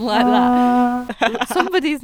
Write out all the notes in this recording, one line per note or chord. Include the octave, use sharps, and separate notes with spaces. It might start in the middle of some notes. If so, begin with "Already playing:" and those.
B3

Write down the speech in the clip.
like that. Somebody's